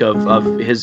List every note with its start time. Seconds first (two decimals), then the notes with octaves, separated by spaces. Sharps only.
0.14 G#3
0.30 G#3
0.45 G#4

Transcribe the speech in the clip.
of, of his,